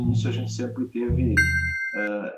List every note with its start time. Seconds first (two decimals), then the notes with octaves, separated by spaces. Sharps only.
0.04 A2 F3
1.09 E2 C3 F3
1.37 G6 C7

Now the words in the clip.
início a gente sempre teve uh,